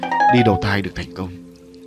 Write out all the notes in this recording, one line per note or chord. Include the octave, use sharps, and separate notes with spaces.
G5
A#5
G#5
D#5
F#5